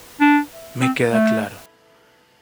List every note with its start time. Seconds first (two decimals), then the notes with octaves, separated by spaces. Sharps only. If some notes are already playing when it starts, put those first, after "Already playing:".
0.20 D4
0.82 C4
1.12 A3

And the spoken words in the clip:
Me queda claro.